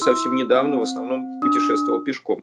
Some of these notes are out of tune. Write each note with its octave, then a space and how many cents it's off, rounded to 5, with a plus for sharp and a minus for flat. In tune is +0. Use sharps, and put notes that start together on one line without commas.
E4 -20 C6 +0 E6 +0
C4 +0 F#5 -45
D4 +0 D#6 +35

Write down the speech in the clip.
совсем недавно в основном путешествовал пешком.